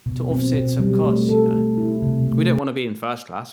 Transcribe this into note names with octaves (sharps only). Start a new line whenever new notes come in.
B2
C4
B2
G3
A3
A4
A3
E4
C3
A3